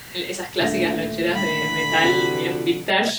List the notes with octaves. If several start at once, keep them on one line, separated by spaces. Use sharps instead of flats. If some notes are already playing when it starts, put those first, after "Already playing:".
D#1 A3 D4 A#6
D3 B5
C3 F#4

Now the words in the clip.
Esas clásicas loncheras de metal bien vintage.